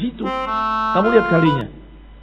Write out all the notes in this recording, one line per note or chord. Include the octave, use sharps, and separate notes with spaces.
C4
A3
F4
B4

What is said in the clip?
situ. Kamu lihat kalinya.